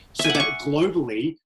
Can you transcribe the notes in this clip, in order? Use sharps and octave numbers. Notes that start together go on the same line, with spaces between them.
E5
G#5
F#5
D6
C#6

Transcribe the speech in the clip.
so that globally